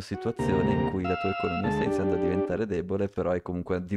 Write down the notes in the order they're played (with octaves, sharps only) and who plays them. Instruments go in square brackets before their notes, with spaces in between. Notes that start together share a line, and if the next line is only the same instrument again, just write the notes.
[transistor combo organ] F#4
D2 C3 A#3 G4 A#5
F5 E6
D2 G#3 A5
D4 G4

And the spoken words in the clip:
situazione in cui la tua economia sta iniziando a diventare debole, però hai comunque di